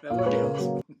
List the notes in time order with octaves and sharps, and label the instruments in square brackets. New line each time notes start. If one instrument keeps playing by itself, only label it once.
[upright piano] A#2 F5
C#5
G#3 B4
A#4
C#3
F#3 A#3